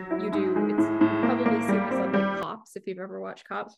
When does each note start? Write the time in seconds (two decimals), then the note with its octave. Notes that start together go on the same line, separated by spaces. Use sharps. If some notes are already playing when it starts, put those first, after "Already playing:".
Already playing: F#3
0.11 E4
0.32 G#2
0.56 G#3
0.78 A2
1.01 A2
1.23 A#3
1.46 A#3
1.69 G3
1.91 C4
2.14 G3